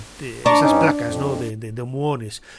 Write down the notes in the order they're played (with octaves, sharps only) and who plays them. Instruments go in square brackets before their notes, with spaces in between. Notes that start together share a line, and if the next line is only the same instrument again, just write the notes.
[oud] D4 [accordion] A#5 C#6
[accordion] G2 C#4 D#4
F2